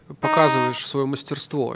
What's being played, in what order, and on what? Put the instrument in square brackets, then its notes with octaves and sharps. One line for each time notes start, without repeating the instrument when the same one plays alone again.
[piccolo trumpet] D#4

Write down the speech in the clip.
показываешь свое мастерство.